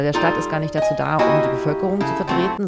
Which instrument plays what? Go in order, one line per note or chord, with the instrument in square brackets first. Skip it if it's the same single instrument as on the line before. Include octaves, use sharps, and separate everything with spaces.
[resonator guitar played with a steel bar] G3 D#4 F4 A4
D#5 G#5
A#3 E4 F#4 G4 D#5 G#5
C#3 E4 A4
F3 F#3 A3 C4 E4 F#4